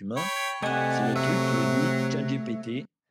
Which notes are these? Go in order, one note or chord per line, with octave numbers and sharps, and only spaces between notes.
C#5 G5 B5
C3 A3 D4 G4 A4 D#5 F#5 G#5
F#3 A3 E5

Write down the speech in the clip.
humain, c'est le truc, tu le dis, ChatGPT,